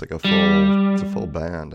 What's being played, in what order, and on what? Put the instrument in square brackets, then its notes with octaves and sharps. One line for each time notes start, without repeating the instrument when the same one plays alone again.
[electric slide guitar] G3